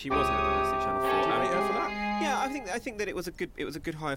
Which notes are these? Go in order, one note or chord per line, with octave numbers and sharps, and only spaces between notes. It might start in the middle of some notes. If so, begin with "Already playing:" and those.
C#2 C3 G4 C#5 D#6
C#4 A4
G#3 G#4 C7